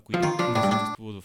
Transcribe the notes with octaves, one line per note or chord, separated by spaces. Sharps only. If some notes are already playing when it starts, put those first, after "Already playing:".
F3
D#3 F4
F3 D4
A2 D4
G2
A2 D4